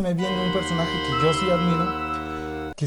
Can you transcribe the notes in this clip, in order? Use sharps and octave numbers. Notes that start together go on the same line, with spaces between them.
D#2 A#3 C5 F#5 B5
E6